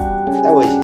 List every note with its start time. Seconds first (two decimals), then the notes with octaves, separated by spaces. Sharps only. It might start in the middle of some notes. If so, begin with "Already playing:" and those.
Already playing: G3 D4 F#4
0.27 C#3
0.64 G3 D4 F#4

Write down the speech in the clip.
Até hoje,